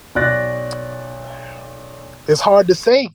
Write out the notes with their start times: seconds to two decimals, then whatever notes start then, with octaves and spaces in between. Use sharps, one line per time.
0.15 B1 F#4 D5 F#6 A6 A#6